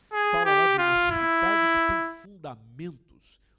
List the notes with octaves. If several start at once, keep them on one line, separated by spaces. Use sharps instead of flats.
G#4
G4
F4
E4